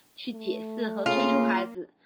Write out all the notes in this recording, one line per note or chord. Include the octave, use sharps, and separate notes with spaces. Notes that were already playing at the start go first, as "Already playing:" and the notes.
A3
C#3 A#3 F4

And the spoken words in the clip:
去解释和催促孩子，